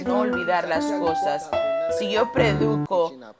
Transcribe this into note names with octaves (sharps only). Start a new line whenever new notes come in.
B3
F6
D4
G5
E5
B4
A#5
D2
D3